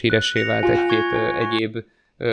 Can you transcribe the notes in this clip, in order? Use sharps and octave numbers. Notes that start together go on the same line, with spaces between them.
F#6
A#6 C#7 F7
F4 G#5
C#6 G#6
G#5
C#6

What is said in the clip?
híresé vált egy-két egyéb